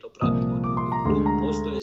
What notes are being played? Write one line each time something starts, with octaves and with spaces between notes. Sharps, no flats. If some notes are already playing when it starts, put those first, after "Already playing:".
C2 A#2 F3 D#6
D6
C6
A#5
D2 D3 G#3 C6
A#5